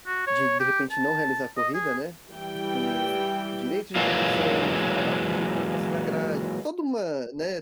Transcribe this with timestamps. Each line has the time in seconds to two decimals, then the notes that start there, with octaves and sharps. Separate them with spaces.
0.07 F#4
0.27 C#5
0.60 G4
0.91 A5
1.57 D#5
1.75 G#4
2.30 E3 G3 G5
3.96 E3 F#3 G#3 A#3 F4